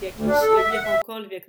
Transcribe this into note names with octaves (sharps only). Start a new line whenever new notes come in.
D2
D4
A4
E5
F#5
E5